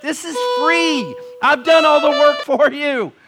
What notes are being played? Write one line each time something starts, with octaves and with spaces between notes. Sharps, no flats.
B4
E5
D5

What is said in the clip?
This is free. I've done all the work for you.